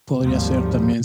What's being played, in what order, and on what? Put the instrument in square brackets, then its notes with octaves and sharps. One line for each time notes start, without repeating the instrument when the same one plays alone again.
[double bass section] G#1 D#2 A2 F3 G3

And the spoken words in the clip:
Podría ser también.